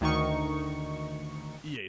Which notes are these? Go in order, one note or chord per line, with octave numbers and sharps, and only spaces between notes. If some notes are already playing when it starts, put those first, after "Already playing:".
D2 D#3 D#4 C#6